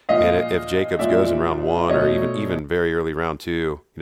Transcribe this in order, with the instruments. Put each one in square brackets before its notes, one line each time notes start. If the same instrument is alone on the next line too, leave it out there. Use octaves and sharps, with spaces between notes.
[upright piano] A#2 F3 G#3 D#5 F5
A#2 F3 G#3 D5 E5
B2 F#3 A3 C#5 D#5